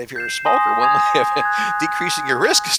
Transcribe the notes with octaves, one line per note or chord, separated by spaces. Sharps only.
G6 C7 E7
G#5 C6 D#6 A#6
G#5 D#6 G#6 F7
F#6 G#6